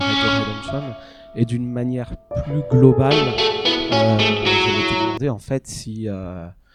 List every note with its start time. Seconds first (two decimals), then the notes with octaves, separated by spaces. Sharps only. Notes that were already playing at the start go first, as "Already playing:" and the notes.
Already playing: C#4 D6
0.21 D6
0.28 C#6
0.68 E5
2.31 D5
2.50 B4
2.71 A4
2.91 G#4
3.11 A3 F#4
3.34 G#4
3.38 A3 F#4
3.65 B3 E4
3.92 C#4 F#4
4.19 A3 G#4
4.42 F#4
4.46 F#3 E4
4.74 E4
5.00 E4